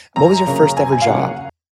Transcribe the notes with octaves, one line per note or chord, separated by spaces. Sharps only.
F#2 A#5
C#3 F#3 A#3 C#4
A#5
F#2 G#5
G#5
F5
C#3 F#3 A#3 C#4 F#5
F#5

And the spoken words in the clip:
What was your first ever job?